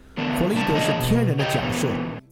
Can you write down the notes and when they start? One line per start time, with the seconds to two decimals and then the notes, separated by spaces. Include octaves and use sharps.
0.17 D3 E3 B3 D4 A#4
0.53 A#2 C#3 G3 D4 A5
0.75 E3 A#3 D4 G#4 C#5 D#5
0.99 B2
1.39 C#3 G4 C#5 D#5 G5
1.62 A#2 E3 B3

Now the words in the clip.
弗洛伊德是天然的假设，